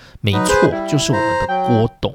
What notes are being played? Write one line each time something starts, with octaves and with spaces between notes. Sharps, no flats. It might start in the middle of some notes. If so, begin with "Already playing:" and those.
F#3 D#4 B4
G#4 B4 C5
G3 E4
C5 A#5
F#3 G5